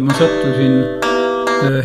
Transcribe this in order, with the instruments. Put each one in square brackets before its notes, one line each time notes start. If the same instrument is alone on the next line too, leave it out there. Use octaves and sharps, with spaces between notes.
[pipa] A#3
[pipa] A3 [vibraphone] D#4 G4 B4 D5
[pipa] A#3 [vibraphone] B3 E4 G4 B4 E5
[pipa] A#3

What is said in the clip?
ma sattusin äh,